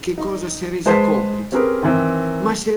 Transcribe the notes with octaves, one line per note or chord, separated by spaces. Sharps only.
D#4
G#3 B4 C5 A5 C6 B6
C4 C#4 G4 G#4 A#4 B4
D#3 E3 C4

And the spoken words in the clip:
che cosa si è resa complice? Ma si è